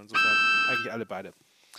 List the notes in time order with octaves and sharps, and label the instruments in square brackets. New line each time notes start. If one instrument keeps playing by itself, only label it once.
[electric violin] E6 G6